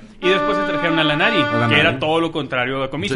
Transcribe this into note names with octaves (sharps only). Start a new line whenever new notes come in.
D4
D4